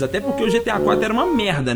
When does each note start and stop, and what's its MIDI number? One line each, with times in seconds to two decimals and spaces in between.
0.20 0.41 61
0.45 0.60 70
0.67 1.02 38
1.15 1.42 70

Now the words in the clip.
até porque o GTA 4 era uma merda,